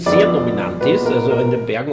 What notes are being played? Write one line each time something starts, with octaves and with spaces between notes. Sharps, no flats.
F2 D3 F3 G#3 B3 D5
A#2 G#3 B3 B4
A#4
A#4